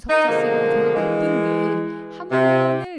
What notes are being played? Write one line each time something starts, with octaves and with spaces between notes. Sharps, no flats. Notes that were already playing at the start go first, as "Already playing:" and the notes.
D#4
B2 D3 F3 G#3 A#3
E3 G#3
C3